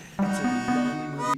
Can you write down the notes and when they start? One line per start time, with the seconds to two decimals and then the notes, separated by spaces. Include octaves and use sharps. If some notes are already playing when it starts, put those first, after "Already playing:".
0.19 G3 D#4 F#4
0.44 B3
0.68 B3
1.18 B4 D#5